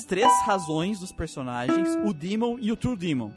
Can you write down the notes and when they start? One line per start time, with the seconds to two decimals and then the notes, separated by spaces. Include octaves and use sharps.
0.22 G5 B5
1.68 E4